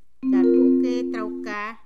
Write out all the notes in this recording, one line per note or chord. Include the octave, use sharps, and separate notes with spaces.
C4
F4
A#4
C4